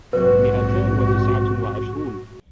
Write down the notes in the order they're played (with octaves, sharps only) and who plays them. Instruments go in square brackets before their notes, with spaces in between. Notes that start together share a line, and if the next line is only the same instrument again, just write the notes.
[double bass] A#1 G#2 [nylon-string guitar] C3 F#3 C4 [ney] F#4 [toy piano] B4